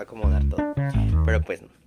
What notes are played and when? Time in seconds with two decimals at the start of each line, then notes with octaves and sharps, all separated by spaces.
0.23 C#2
0.58 D4
0.77 C#3
0.94 G#1
1.12 D#2